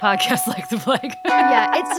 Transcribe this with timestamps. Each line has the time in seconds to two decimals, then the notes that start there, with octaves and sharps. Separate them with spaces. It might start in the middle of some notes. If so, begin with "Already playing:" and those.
Already playing: F#4
1.28 D4 F#4 B4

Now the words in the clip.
podcast like the plague. yeah, it's